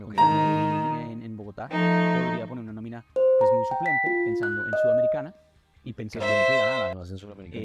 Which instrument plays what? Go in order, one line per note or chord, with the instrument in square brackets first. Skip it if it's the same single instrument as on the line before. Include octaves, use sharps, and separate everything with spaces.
[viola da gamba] D#3 [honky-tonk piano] A#5
[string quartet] F3 A3 D#4
[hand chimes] C5
A#5
G5
B6
F4
F#6
D#5
[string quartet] C5 E5